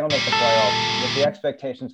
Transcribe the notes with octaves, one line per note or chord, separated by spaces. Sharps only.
A#2 G3
A4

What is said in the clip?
don't make the playoffs, with the expectations